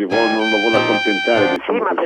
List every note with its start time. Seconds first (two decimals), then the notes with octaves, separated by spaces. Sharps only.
0.11 D#2 D#3 G3 G#5
0.42 G5
0.73 A#2 F3 C4 D#4 G4
1.34 D3 F3 G#3 D4 F4